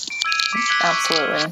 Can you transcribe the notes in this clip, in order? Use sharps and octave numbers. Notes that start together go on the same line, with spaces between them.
D7
E6 G#6 D#7 F7
D6 B6 C#7
D6 F#6 G#6 B6 F#7 G7
C#6
F6 F#7